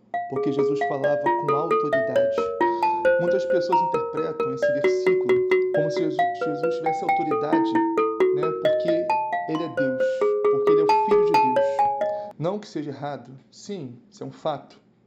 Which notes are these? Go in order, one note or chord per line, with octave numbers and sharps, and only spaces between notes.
F5
G#4
G#4
F5
D5
F4
A4
A4
E5
C#5
A#4
F4
A5
C5
C5
C5
A#5
A#4
A#4
A#4
D5
F#4
F#4
F#4
F#4
D5
F#4
F5
B4
B4
G5
G5
A4
E4
E4
A4
F#4
A#4
D#5
D#5
A5
F5
C6
C5
C5
G#4
G#4
G#4
A5
G#4
A5
C#5
G#5
D#5